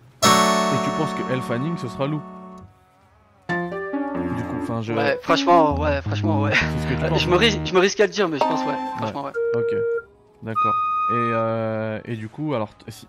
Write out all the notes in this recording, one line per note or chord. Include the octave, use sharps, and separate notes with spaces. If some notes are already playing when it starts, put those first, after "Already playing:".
F#3 A3 D4 E5
F3 A6
G4 D5
C#4 D4
F2
B4
C#4
C#4
E2
G#2
G#2
D#2
C4 D#4 A5
A#4
D#6